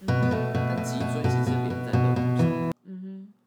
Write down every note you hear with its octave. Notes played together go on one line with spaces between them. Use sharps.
B2
B3
B2 A3
B2
B2
B2
B2
B2
B2
B2
B2
E3